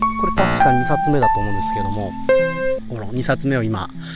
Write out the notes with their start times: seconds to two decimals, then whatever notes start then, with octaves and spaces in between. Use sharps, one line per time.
0.02 C#6
0.37 A#1
0.60 G5
1.22 A5
2.29 C5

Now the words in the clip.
これ確か2冊目だと思うんですけども この2冊目を今